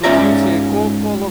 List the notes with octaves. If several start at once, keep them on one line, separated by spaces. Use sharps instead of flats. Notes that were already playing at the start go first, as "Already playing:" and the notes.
G#2 C#4 F4 D5 E5 A#5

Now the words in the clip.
of. Duty, Call, Call